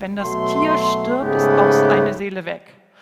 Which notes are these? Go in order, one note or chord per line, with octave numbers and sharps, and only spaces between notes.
B2 F#3 A3 C6
G#2 C#3 A3 B3 G4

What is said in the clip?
Wenn das Tier stirbt, ist auch seine Seele weg.